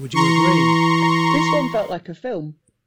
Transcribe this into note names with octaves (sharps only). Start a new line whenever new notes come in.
E3 A#5 C6 C#6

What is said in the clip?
Would you agree? This one felt like a film.